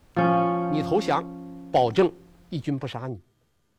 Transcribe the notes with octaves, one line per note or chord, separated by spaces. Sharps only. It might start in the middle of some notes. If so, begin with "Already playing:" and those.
F3 C#4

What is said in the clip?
你投降，保证义军不杀你。